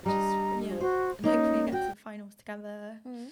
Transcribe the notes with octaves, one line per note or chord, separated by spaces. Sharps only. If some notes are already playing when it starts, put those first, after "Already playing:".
G3 D4 D#5 A#5
F#4 C5
A#3 C#4 D#4
F#4 G5